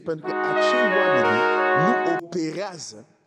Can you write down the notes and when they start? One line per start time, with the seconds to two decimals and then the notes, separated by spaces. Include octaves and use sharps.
0.23 G#3 D#4 F#4
0.56 D#5
0.91 C#5
1.24 A#4
1.58 C#5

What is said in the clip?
Pentru că acei oameni nu operează,